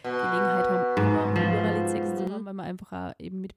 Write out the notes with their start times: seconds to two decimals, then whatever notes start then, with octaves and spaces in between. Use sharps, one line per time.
0.04 B2
0.97 G#2
1.36 F3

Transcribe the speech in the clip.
Gelegenheit haben, immer und überall jetzt Sex zu haben, weil wir einfach auch eben mit